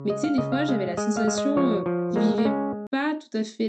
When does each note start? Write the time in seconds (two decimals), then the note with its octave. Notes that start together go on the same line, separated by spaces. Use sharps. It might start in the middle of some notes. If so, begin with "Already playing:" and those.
Already playing: C#3
0.09 G#3 D#5
0.24 F5
0.38 C#3 D#5
0.52 F5
0.69 G#3
0.97 G#3 D#5
1.17 F5
1.28 G#3
1.38 D#5
1.57 F3 C#5
1.86 F3
2.16 G#3 A#3
2.38 A#3
2.45 G#3 C#4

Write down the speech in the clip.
Mais tu sais, des fois, j'avais la sensation euh, qui vivait pas tout à fait